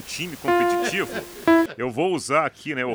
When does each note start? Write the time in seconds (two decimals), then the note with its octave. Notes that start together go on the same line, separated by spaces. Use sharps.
0.48 F4
1.47 E4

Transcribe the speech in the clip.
time competitivo. Eu vou usar aqui né, o é.